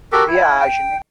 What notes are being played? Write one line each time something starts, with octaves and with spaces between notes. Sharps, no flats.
F#4 G4 A4 A#4
E4
G5